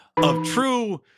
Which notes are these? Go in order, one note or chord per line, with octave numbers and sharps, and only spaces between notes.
E3 D#4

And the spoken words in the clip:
of true